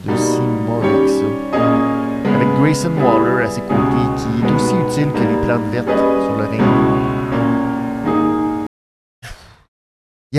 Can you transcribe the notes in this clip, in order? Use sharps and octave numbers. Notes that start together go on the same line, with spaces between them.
B2 G3 A#3 D#4
D#3 G3 C#4 G4 C#5
A#2 A#3 C#4 G#4 D#5
C#3 G#3 B3
G3 B3 E4 G#4
C#2 B2 G#3 C#4 G#4
B2 G#3 B3 D#4
G#2 G3 A#3
G3 C#4 G#4 B4 D#5
C#2 B2 G#3 C#4 E4
A#2 A#3 C#4
G#2 D#3 A#3 D#4 G#4